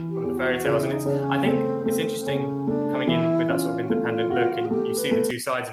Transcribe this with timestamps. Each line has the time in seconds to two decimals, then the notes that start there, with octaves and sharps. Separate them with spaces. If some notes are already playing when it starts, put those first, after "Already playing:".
Already playing: E3
0.10 G4
0.24 E2
0.37 F#4
0.64 C#3 F4
0.81 E4
0.92 D#4
1.06 C#3 D4
1.19 C#4
1.45 A3 C4
1.86 A3 C4
2.20 C4
2.26 C#3 C#4
2.67 A3 D4
3.07 E3 E4
3.49 C#4 F4
3.83 F#4
3.89 A3 F4
4.30 F#4
4.65 G#4
4.71 A3 G4
4.97 B4
5.11 A3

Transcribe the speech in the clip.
one of the fairy tales, and it's I think it's interesting coming in with that sort of independent look and you see the two sides of